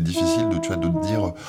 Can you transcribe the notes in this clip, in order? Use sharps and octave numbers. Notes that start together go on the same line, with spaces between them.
E4
E4
D#4